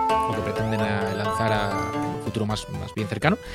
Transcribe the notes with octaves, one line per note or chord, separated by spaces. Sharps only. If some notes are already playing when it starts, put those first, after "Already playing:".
Already playing: A4
A3
A2
A2
A2
A2
A3
A2
D4
D3